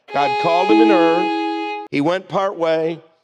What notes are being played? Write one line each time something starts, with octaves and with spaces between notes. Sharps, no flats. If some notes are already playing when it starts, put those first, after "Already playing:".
G#4
E4